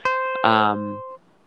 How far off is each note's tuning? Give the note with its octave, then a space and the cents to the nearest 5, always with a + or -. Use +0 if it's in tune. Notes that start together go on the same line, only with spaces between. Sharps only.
C5 -5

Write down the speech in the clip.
Um,